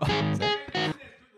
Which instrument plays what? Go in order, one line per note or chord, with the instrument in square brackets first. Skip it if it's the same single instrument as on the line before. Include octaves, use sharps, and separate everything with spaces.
[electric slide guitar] G#2 D#3 G#4
G#4
D#3 F#4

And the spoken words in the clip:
Nee.